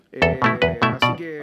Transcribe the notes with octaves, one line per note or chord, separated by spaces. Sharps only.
E2 A4
B2 A3 E4
E2 B4
B2 A3 E4 E5
B2 D5